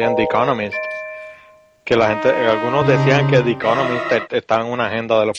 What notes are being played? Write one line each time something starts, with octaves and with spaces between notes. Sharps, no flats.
A4 B4 C#5 D#5 G5 A#5
D#5 C6 A6 D7
D#4
C#3 C4 D4 G4
E3 F4 F#4 C#5 D#5 E5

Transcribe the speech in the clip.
en The Economist, que la gente, algunos decían que The Economist e- estaba en una agenda de los